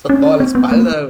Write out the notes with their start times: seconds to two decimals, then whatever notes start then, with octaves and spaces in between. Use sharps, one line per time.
0.09 C#4
0.40 C4
0.55 B3
0.71 A#3